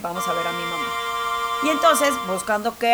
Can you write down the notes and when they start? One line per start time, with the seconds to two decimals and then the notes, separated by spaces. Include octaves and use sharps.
0.16 A#3 C6 D6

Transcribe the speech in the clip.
vamos a ver a mi mamá. Y entonces, buscando qué